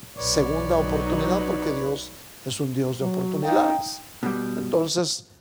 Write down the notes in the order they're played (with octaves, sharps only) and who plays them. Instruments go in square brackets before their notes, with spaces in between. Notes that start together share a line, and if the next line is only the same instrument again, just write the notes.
[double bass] B1 [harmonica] B4 C#5 D5
[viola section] F#3 D#4
[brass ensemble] F#3
[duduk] D#4 [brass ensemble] F5 G5
[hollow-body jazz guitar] B2 G3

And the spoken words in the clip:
segunda oportunidad porque Dios es un Dios de oportunidades. Entonces,